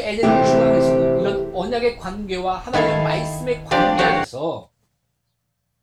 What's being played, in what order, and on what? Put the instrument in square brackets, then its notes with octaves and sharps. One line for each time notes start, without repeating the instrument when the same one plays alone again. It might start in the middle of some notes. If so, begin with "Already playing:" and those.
[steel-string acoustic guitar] C3 E3 A3 C4 G4
[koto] D#3 E4 A4 E5 F5
F3 C4 D4 G4 D5
A3 F#4 G4 C#5 F5 G5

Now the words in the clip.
에덴 중앙에서는 이런 언약의 관계와 하나님의 말씀의 관계 안에서